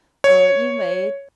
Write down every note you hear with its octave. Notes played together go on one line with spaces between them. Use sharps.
C#5